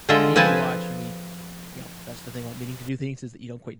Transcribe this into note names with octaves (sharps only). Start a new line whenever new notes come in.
D3 G#3 F4 D#5 E5 A#5
F3 C4 B4 G#5 A5